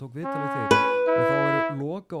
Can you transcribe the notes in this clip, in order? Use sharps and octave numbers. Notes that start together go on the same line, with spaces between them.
C#4
B4
E4